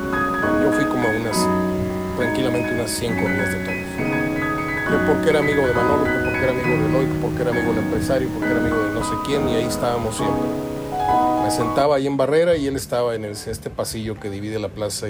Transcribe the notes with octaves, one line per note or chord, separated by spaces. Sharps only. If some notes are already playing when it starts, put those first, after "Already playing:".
Already playing: C#2 B2 F#3 C#4 C#6 F#6
D#6 G#6
G#6
G#2 G#3 B3 D#4 C#6 F#6
D#6 G#6
G#6 C#7
F#2 F#3 D#4 B5 D#6
G#2 F#3 D#4 G#6 C#7
D#7
G#6 C#7
F#2 F#3 C#4 B6
C#7
F#6 B6
G#6 C#7
B6 D#7
D#2 C#3 B3 D#4 C#7
D#7
G#6 C#7
B6
D#6 G#6
C#7
B6
G#6
F#2 F#3 D#4 C#6 F#6
C#7
B6
G#6
F#6
F#2 F#3 B3 D#4 B5 D#6
F#6 B6
D#7
G#6 C#7
D#2 D#3 F#3 B6 D#7
F#2 D#3 B3 G#6 C#7
G#2 G#3 B3 D#4 F#6 B6
C#6 F#6
B5 D#6
D#2 D#3 G#3 B3 D#4
C#3 B3 D#4 G#5 C#6
F#5
G#5
B2 B3 D#4 F#5 B5
G#5
C#6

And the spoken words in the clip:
Yo fui como a unas, tranquilamente unas 100 corridas de toros. Que porque era amigo de Manolo, que porque era amigo de Eloy, que porque era amigo del empresario, porque era amigo de no sé quién, y ahí estábamos siempre. Me sentaba ahí en Barrera y él estaba en este pasillo que divide la plaza